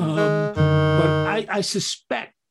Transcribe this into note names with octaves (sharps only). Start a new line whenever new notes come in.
G#3
F#2 D3 D#3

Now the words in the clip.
Um, but I, I suspect